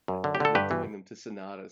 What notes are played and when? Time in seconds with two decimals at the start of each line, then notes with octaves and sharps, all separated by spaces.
0.08 F#2
0.24 D3
0.35 G4
0.40 D3 A4
0.55 G2 G4 B4
0.71 E3